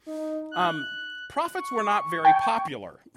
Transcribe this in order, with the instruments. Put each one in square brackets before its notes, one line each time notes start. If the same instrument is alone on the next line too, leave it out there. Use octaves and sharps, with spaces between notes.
[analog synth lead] D#4
F#6
C#6
[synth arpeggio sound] G5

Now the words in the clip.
Um, prophets were not very popular